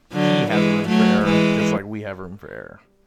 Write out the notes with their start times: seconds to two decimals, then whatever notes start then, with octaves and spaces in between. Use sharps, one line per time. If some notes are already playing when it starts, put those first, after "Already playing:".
0.13 D3 F#3
0.50 E3 G#3
0.87 F#3 A3
1.24 E3 G#3